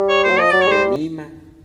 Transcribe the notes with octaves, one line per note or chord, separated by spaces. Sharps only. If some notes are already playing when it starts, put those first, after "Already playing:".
Already playing: G3
C#5
C5
F#3
F3 D#5
F#3 D5
C#5
G3 C5